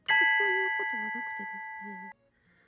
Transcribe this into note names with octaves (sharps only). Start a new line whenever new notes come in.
A5 G#6 B6 C7 F#7